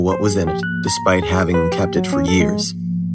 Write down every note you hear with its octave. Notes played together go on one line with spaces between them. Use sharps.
C5
G#4
G4
F#6
A#5
G#4
B4
G4
F#3
C#4
A4
G#3